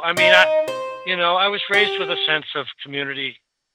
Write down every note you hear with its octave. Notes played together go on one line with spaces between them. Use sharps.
D#4
C5
G4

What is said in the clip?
I mean, I, you know, I was raised with a sense of community,